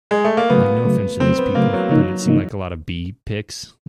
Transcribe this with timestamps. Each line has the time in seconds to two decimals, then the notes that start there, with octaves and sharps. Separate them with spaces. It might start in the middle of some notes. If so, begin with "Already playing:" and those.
0.11 G#3
0.24 A3
0.37 A#3
0.50 C#3 F#3 A3 B3
0.84 C#3 F#3 A3
1.20 C#3 F#3 A3 C4
1.38 B3
1.55 C#3 F#3 A3 A#3
1.73 F#3
1.89 C#3 F3 F#3 A#3 D#4
2.26 C#3 F3 A#3 D#4